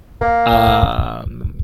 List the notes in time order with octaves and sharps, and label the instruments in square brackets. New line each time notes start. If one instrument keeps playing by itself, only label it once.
[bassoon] A#3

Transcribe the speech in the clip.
à,